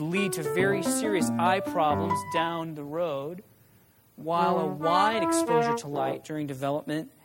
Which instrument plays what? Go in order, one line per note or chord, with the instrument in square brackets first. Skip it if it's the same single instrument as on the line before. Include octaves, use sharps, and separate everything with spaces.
[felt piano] F#4
A4
C#3
E4
C4
D#4
A#2
D5
D4
G2
B5
B5
[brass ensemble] F#3
D4
E4
A#3
C2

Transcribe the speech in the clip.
lead to very serious eye problems down the road, while a wide exposure to light during development